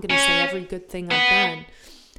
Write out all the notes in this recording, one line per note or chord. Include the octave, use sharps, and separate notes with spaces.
C#4
B3